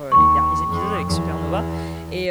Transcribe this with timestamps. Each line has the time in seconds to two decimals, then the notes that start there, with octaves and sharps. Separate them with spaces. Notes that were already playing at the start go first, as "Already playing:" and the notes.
0.12 D#2 C#6
0.69 F2
1.07 E2